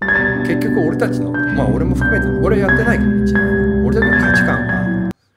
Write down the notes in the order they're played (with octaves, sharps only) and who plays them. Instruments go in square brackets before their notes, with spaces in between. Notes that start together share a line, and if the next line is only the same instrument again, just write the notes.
[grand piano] G3 A6
G#6
B2 A6
D4
D4
B2
B3
B3
D4
B2 G6
C2
C2
B2
B3 G6
G3
C2
C2
B2 G#6
C#2
G3
B3
G3 G#6
C#2
C#2
B2
B3 A6
G#6
F#3 G6
A#2 G#6
F#3
F#3 G#6
E4